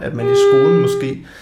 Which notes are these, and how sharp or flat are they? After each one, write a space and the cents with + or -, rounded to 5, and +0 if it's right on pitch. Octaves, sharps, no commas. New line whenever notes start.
G4 +40